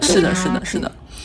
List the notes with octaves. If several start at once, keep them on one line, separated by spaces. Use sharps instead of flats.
D4
G3
G4
F#3